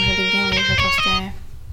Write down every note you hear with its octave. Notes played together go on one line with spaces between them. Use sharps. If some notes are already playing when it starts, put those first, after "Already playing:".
Already playing: A#4
A#4
C5
C#5
D#5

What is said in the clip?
že byť milý, že proste